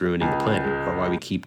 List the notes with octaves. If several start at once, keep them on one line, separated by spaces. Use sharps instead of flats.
C#2 G#5
G#3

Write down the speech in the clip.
ruining the planet, or why we keep